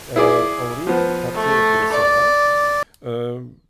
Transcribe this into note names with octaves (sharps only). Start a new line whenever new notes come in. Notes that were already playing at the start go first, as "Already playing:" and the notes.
E4 G#4 D5
F3 B3
A3
D5